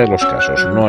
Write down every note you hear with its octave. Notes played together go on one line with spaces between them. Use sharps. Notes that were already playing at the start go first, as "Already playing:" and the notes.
Already playing: F#4
C#4 E6
F#6
F#3 F#6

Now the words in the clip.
de los casos no